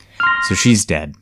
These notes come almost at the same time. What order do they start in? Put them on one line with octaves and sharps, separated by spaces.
F6 C6 A#6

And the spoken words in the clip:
So she's dead.